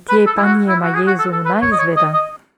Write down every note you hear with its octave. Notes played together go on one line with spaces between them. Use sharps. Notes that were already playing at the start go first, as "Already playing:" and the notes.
B4
A4
E4
F#4
E4
F#4
G#4
F#4
A4
A4
B4
C#5
D#5
C#5
D#5
D#5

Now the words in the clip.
tie paņēma Jēzu un aizveda.